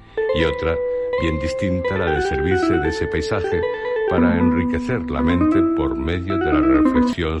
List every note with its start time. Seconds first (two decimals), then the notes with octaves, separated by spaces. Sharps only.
0.18 A4
0.29 C5
0.40 B4
1.13 B4
1.18 C5
1.85 B4
1.96 A4
2.07 G4
2.16 F#4
2.25 G4
2.51 F#4
2.63 E4
2.73 F#4
2.85 A4
3.44 G4
3.52 A4
3.63 B4
3.74 A4
3.85 B4
3.96 A4
4.08 G4
4.18 B3
4.29 A3
4.40 B3
5.19 B3
5.30 C4
5.41 D#4
5.52 E4
6.30 E4
6.41 F#4
6.52 D#4
6.63 E4
6.74 D#4
6.85 C4
6.95 B3